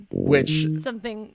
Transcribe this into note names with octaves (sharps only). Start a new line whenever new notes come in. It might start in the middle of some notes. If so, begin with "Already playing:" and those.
F#1
D#3